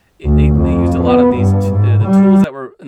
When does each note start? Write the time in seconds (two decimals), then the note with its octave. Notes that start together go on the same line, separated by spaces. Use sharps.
0.25 D2
0.56 F2
1.04 B3
1.35 G2
1.70 G#2
2.05 G3